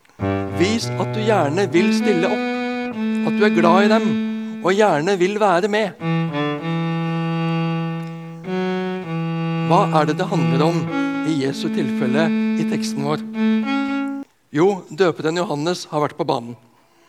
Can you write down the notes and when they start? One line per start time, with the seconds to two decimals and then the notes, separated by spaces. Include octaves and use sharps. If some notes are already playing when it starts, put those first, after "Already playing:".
0.20 G2
0.51 G2
0.82 B2
1.73 A3
2.03 B3
2.94 A3
6.01 E3
6.32 D3
6.62 E3
8.46 F#3
9.06 E3
10.29 E3
10.90 C#4
11.51 A3
13.35 A3
13.66 C#4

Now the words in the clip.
Vis at du gjerne vil stille opp at du er glad i dem og gjerne vil være med. Hva er det det handler om i Jesu tilfelle i teksten vår? Jo, døperen Johannes har vært på banen.